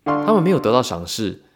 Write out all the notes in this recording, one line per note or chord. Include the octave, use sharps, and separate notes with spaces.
D3 A4 D5 F5 C6 C#6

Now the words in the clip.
他们没有得到赏识，